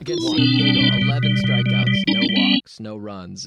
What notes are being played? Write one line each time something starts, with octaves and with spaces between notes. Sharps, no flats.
F4
E4
D#4
B2 C4 D4
G3
B2
B2
G3
B2
G3
G3
G3 C#4 D#4
C4 D4
G3
B3 C#4